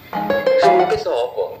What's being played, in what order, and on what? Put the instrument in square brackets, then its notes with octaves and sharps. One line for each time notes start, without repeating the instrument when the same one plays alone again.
[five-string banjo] F3 G#3 D#4
C#5
C5
E3 G3 A#3 F5
F#5